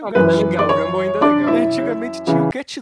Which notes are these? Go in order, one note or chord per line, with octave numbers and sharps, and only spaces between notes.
F#2 E3 B4
D5
C#5
D4 D5
E4 E5
C#3 E3